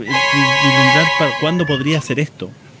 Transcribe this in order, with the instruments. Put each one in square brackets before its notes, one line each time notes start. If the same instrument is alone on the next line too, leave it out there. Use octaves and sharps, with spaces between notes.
[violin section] C#5 G#5 B5 C6 B6